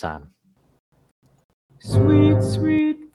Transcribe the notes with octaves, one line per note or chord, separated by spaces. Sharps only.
G#1 F#2 C3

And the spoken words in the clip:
time. Sweet, sweet